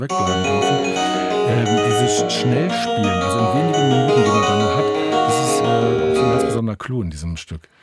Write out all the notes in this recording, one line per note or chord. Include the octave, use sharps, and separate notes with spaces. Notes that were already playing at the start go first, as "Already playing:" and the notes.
F#3 C#5
F#2 F#5
C#3 G#5
F#2 F#5
F#2
G#5
D#4 F#5
F#2
G#3
G#2
G#2 F#5
D#5
G#2
F#5
G#2
A#1
G#2
A#1
A#3
A#3
A#3 D#5
C#4
F#3
G#2
G#2 F#5
A#3
G#3 G#4
A#4
C#4 C#5
D#5
G#3 F#5
C#4
G#2
D#3
A#3 F#4
D#3
C#3
A#3
D#2
D#2
C#3 G#4
C#2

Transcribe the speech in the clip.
wegbleiben dürfen. Ähm, dieses Schnellspielen, also in wenigen Minuten, die man da nur hat, das ist äh, auch so ein ganz besonderer Clou in diesem Stück.